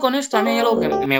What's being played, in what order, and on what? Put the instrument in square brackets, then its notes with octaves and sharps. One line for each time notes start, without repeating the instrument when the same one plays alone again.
[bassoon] G4
C#4
[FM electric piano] A#3
[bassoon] D2
[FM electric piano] A3 G4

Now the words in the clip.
con esto, a mí hay algo que me